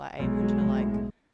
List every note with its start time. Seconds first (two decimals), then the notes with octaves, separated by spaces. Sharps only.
0.19 B1 G#3
0.40 F#3
0.60 B1
0.80 A2